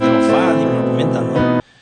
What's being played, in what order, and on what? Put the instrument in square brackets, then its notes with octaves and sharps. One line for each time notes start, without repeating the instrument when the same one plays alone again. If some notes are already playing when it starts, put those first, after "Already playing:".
Already playing: [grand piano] A2 C4 E4
A2
A2 A3 C4
E3
B2
B2
E3
E3
B2 B3 D#4